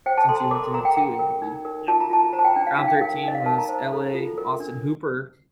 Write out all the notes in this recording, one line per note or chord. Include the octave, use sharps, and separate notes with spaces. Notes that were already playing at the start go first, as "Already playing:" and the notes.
C5 G5
A5
A4 C6
A#5
C6
A#4 D6
C6
A#4 A#5
G5
A#4 G5
A#4
D#4
A#4
F4 A5
A#5
F4 A5
C5 A#5
A5
G5
D4 G5
F5
D#4 F5
G5
A#4 F5
D#4 D#5
F5
A#4 A5
A#5
C5
A4
F4
A#4
D4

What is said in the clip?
since you have to have two in your league. Yep. Round 13 was LA, Austin Hooper,